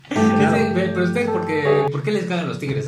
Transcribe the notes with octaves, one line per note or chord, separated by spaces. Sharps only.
G2 E3 A3 G4
A4
G2 G#4 C#5 E5